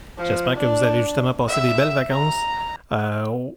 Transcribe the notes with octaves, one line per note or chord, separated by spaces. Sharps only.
F3
D4
E5
A#5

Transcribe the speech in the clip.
J'espère que vous avez justement passé des belles vacances euh,